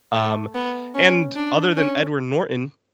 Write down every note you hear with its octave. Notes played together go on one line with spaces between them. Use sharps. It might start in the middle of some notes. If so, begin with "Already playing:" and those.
A3
B3
C#4
D4
C#4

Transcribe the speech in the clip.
Um, and other than Edward Norton,